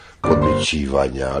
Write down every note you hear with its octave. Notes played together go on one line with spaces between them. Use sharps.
G1 G2 D3 G3 A#3 D5 D6
C5 C6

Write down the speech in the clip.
podmićivanja,